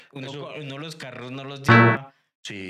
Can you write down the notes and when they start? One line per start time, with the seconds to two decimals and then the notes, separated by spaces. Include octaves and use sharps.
1.69 A#2 F#3 A3 E4